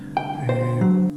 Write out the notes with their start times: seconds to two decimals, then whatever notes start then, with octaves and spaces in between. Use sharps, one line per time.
0.17 G5
0.49 C5
0.81 F#3